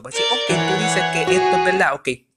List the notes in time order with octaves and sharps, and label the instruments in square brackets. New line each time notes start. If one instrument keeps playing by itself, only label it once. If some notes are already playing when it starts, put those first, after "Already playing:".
[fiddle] A#4 D5
[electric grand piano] E3 [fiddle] C#5 F#5
[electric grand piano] F#4 [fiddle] G#4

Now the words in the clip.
Voy a decir, ok, tú dices que esto es verdad, ok,